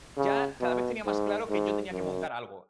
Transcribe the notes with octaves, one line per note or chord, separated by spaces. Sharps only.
C#3
B2
G#2
G#2
F#2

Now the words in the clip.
ya cada vez tenía más claro que yo tenía que montar algo.